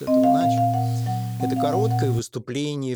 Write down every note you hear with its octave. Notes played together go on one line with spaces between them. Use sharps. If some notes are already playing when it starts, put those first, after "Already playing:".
C4 D#5
F5
A#2 F5
F5
A#2 F#5
F#3 F#5
C4 F#5
F5
A#2 F#5
F#5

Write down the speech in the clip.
этого начал. Это короткое выступление,